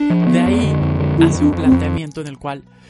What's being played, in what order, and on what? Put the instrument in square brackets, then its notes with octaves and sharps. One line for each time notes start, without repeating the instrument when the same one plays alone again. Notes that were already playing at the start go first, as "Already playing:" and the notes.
Already playing: [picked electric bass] D4
F3
B3
F2
D3
F2
D3
[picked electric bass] F2 [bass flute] E4
[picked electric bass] F2
[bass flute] D4
[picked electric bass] F2
[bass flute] C4
[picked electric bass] F2